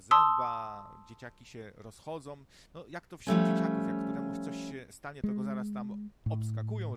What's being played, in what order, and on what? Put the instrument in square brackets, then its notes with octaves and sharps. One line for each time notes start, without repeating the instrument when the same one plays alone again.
[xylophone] A5 C6 D#6 E6
[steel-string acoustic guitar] F3 G3 A3 C#4
[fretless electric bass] G#3
A2